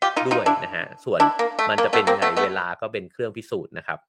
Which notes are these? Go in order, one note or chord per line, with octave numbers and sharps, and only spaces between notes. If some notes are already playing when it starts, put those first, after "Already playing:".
F4 G4
D#4 F4
D#4 F4
D4 E4
D4 E4
A#3
A3
A#3
A3 B3
A#3 C4
A3 B3
A3 B3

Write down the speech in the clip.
ด้วยนะฮะส่วนมันจะเป็นยังไงเวลาก็เป็นเครื่องพิสูจน์นะครับ